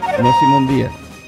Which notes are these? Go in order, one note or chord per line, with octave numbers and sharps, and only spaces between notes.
A#5
F#5
D5
C5
A#5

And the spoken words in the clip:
no Simón Díaz.